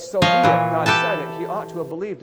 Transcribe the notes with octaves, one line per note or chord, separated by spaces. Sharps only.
F3 C#5 D#5 F5
A#2 E3
G4 A4 B4 A5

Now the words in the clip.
so be it. God said it. He ought to have believed